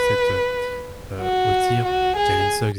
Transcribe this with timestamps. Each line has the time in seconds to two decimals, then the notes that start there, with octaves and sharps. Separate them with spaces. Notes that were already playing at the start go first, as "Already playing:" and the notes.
Already playing: B4
1.21 F#4
1.85 F#4
2.16 G#4